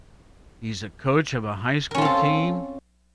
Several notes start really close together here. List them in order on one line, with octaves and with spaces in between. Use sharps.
A#4 C#4 F4 C4 A4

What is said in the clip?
He's a coach of a high school team.